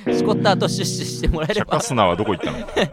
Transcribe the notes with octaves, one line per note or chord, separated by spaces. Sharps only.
B2 D#3 F#3 A#3